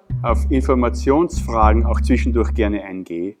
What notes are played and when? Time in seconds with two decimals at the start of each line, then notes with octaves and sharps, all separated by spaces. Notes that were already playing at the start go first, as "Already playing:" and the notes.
0.10 B2
0.29 C#2 B3
1.33 C2 A3
1.62 C#2 A#3